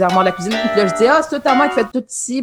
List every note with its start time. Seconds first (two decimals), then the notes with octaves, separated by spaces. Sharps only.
0.09 F#5 B5 D6
0.51 A#3 D4 G4 E5
1.48 B3 F#4 F5